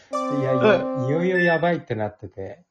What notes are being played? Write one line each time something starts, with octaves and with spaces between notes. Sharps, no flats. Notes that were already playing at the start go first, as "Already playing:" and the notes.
C4 D5 D6
A6 E7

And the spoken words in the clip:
いや、いうんいよいよやばいってなってて。